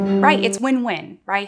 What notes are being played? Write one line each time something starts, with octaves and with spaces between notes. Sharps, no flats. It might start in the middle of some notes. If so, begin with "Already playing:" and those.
Already playing: G3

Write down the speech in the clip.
Right. It's win-win, right?